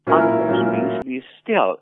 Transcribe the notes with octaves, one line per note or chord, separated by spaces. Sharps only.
A#2 F#3 C#4 E4 A#4
A#2 F#3 C#4 E4 A#4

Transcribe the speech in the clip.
aan ons menswees stel.